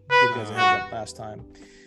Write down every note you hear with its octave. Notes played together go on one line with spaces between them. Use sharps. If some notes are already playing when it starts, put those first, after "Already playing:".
B4
F#4